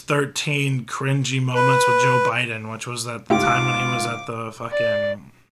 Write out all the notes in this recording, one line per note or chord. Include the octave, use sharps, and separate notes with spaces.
B4
C#2 G#2 A3 E4 F4 G4 D6
D5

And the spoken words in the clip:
13 cringy moments with Joe Biden which was at the time when he was at the fucking